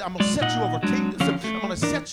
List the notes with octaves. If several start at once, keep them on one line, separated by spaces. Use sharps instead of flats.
F#3 G#3 D5
A#2 D#4 D#5 F#5
F#3 G#3 D4
D3 F3 C#4 G4 F5
A3
E3 D4 A#4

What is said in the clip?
I'm going to set you over kingdoms, and I'm going to set